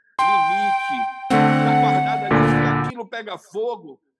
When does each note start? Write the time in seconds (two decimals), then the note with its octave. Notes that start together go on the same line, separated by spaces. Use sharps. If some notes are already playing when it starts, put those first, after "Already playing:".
0.19 G5 C6
1.30 D3 A3 C4 F#5
2.30 D2 A#2 D3